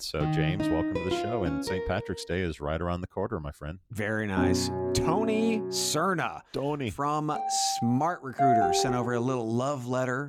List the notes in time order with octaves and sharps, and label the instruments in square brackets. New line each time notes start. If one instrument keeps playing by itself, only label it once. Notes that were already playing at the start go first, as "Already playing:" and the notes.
[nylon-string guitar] D#3
D#4
B4
F4
C#4
A#4
[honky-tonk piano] F#2 B2
[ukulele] G5
F5
G4
F#4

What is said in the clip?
So, James, welcome to the show. And St. Patrick's Day is right around the corner, my friend. Very nice. Tony Cerna. Tony. from Smart Recruiter sent over a little love letter.